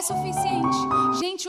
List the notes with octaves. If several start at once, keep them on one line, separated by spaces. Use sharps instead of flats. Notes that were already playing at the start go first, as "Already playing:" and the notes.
D2 F#5
G5
C3
C#6
C3 D#6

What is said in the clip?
suficiente. Gente,